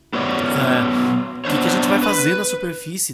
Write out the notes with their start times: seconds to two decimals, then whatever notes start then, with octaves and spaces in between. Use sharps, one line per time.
0.13 B3 F#4 C#5 D5
1.45 B3 D4 C5 C#5
2.03 B4